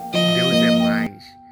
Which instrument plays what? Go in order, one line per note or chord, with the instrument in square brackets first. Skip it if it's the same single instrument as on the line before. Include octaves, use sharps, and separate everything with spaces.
[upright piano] F3 [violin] D#5
[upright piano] A#3